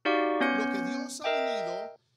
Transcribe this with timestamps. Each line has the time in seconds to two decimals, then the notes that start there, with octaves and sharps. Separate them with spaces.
0.05 D#4 F#4 G4 D5 F5 C#6
0.40 B3 C#4 C#5 G6 C#7
1.24 A#4 D#5 E5 G5